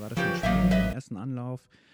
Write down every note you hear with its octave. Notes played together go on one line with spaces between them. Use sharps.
C#3 F3 G4 B4
A1 F#3 A#3 D#5 E5
B4 D#5 E5